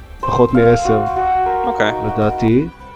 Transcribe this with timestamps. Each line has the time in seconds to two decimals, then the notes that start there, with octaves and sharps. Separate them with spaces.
0.23 C5
0.54 F5
0.85 F#4
1.16 F#4
1.46 A#4
1.78 D#4
2.09 F#4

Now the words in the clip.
פחות מ-10 אוקיי, לדעתי.